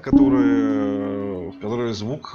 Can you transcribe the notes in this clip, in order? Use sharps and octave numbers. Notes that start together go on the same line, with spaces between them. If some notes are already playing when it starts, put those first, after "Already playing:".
C#4 D4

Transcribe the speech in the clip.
который, в которой звук,